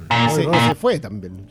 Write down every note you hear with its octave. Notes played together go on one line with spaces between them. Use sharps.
A#2
A#2